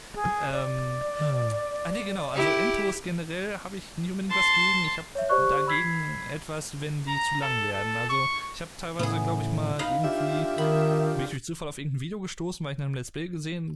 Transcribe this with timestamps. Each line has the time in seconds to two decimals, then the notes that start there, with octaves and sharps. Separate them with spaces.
0.14 G#4
0.52 D5
2.35 E4 G4
4.30 A5 C6
5.15 C#5 E5
5.29 G4 C5 D5 C#6 F#6
5.67 B5 E6 G#6 B6 C7
7.08 A#5
7.41 A4
7.72 A4
8.10 C#6
8.99 A2 C#3 E3 B3 G#4
9.79 D#4 B4 F5
10.04 D4 F4 G4 E5
10.58 D#3 B5